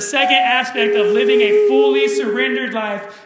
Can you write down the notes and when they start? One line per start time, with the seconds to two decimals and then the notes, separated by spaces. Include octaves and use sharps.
0.20 F#5
0.76 G#4